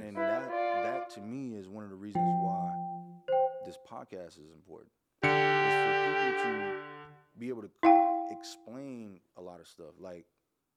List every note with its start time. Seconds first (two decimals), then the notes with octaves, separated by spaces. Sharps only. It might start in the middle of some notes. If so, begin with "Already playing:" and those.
0.16 E4 B4
0.49 F4 D5
2.15 F3 G5
3.28 C5 G5
5.23 D3 G4 C#7
7.83 E4 F5 G5